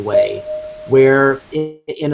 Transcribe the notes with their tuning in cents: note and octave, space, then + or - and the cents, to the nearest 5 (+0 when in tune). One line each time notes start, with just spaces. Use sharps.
D#5 -20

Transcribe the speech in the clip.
way where in,